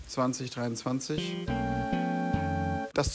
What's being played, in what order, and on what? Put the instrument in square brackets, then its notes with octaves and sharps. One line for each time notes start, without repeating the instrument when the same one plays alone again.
[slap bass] F3 [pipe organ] G3
[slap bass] B1 A#3 [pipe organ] A3 C#4 G5
[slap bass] F3 B3
F2 D#3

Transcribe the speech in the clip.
2023. Das